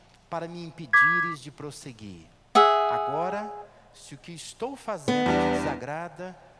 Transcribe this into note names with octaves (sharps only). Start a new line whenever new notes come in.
D6 G#6 B6
G#4 E5 F#5
B3
E2 G3 D4